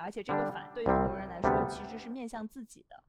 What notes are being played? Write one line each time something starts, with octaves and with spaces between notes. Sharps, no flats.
D3 G3 D4
C2 C3 G3 C4
D2 C3 G3 B3